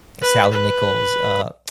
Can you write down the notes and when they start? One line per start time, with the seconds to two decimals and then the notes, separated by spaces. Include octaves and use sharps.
0.22 B4
0.53 B4